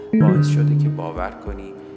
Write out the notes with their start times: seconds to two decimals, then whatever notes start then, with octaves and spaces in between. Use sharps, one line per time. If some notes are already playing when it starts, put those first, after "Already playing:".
0.13 A3
0.21 D#3
0.28 F#3
0.35 D3